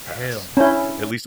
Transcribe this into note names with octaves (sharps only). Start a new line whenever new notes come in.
C#4 D4 E4 C#5